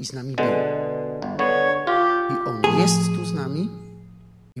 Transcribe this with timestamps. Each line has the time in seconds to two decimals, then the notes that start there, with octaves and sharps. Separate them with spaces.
0.38 B2 D3 G#3
1.22 G1
1.39 D3 B3 C#5
1.87 F4 G4
2.64 A2 F3 A3 G#4